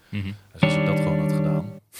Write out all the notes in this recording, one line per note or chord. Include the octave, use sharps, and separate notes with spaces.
D#3 G3 D4 C#5